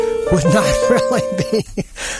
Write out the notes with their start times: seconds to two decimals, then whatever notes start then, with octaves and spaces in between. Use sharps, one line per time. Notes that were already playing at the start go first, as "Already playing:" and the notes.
Already playing: A4 A#4
0.27 D5
0.45 C5
0.64 D5
0.82 C5